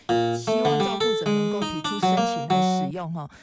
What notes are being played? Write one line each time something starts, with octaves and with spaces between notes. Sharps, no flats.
A#2
A3
D3
G3
A4
G#3
D#4
D4
F#3
A#3
F#3